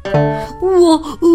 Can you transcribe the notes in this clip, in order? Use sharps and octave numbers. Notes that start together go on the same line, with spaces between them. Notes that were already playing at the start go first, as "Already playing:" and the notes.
G3
D3 A3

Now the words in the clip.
我